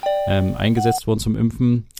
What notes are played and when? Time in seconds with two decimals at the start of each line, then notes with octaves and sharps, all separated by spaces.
0.03 D5 G5
0.77 F#5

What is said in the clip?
ähm, eingesetzt worden zum Impfen.